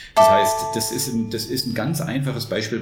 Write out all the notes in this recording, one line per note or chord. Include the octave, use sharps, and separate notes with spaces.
A4 E5 D6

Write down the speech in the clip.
Das heißt, das ist ein, das ist ein ganz einfaches Beispiel,